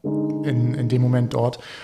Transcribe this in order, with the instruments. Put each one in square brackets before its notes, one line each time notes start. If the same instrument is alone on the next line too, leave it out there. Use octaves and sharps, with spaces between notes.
[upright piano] D3 G#3 D#4